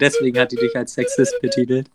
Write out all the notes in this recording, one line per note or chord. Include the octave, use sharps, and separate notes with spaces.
A#4
B4
A#4
B4
C#5
B4
C#5
B4
C#5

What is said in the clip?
deswegen hat die dich als Sexist betitelt.